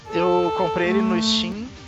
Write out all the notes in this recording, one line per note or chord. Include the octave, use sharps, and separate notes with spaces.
A4
A3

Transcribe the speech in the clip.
Eu comprei ele no Steam.